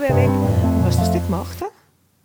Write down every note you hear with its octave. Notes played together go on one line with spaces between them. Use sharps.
G2 C3
G3 C4
F2 A2
A3 C4
A#2
F3 A3